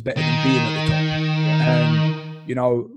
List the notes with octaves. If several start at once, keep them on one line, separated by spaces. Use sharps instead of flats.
D#3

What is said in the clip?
better than being at the top. Yeah. And you know,